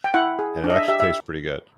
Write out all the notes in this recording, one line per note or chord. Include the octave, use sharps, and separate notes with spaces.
G5
E4 F#5
G#4
D4
D#5
E5
G4 E5
E5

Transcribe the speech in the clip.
and it actually tastes pretty good.